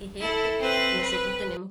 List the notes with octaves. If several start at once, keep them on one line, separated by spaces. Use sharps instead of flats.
E4 A4
C4 B4
B4